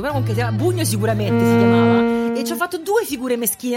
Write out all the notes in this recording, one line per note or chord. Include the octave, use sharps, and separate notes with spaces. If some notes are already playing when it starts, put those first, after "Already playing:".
A2
A#3